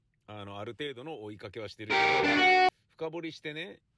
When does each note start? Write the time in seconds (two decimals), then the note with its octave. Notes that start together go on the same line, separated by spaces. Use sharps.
1.91 G4 A#4
2.24 D4 F4
2.36 F#4